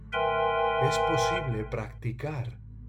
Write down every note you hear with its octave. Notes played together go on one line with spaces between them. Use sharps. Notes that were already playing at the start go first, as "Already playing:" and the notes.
A#4 B4 E5 G5 G#5 C6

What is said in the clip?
Es posible practicar